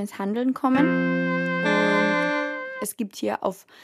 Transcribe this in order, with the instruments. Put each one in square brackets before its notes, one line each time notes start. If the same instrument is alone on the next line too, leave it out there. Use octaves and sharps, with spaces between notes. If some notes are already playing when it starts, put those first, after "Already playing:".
[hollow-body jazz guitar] F3 C4 [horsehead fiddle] C5
[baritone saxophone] D4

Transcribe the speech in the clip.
ins Handeln kommen und es gibt hier auf